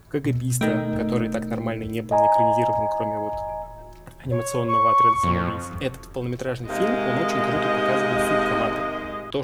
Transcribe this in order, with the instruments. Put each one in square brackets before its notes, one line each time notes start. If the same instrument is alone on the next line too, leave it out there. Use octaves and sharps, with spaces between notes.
[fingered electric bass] B2
[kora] D#3 G5 [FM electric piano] A3
[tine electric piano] D#5 G#5 A#5
[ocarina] C#5
C#6
[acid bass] F2
[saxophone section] G#2 C3 A#3 [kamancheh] G#3 D#5